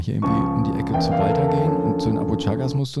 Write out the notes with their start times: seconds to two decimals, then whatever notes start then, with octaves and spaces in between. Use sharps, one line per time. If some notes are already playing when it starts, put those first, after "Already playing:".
0.22 C#2 C#3 F3 C#6
0.93 E2 E3 A#3 C#4 G5
1.12 F5
1.20 A4
1.30 A#4
1.47 A4
1.65 D3 F3 A#3 C#4